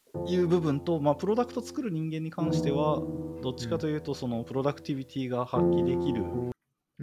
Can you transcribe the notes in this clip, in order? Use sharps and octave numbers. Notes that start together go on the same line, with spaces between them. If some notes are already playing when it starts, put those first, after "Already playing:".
F2 F3
D#3
E2 E3
F2 F3
B2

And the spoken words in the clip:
いう部分と、まあ、プロダクト作る人間に関しては、どっちかというと、そのプロダクティビティが発揮できる。